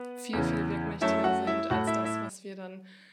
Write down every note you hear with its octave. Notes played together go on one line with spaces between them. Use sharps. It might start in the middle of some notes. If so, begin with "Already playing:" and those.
Already playing: B3 B4
E2 C#3 E3
F#2 F#3 A3 E4 E5
F#4 F#5
E4 E5
A2 A3 F#4 F#5
E4 E5
E4 E5